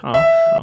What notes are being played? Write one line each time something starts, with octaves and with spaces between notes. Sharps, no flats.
E5